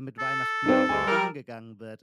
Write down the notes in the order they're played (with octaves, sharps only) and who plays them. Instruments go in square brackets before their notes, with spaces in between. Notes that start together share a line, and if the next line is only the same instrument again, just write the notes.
[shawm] A4
[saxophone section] G2 [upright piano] C4 D#4
[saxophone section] D2 G2 G#3 [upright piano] G#5
[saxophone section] G3 A#4